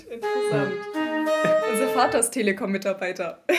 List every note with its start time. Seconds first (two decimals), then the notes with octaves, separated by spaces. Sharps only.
0.22 G#4
0.94 D#4
1.26 D#5
1.61 A4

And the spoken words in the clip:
Interessant. Unser Vater ist Telekom-Mitarbeiter.